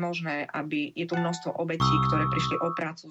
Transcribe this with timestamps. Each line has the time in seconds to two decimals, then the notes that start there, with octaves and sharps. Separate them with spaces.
1.14 F#5 A5
1.80 C2 C#6 D#6 E6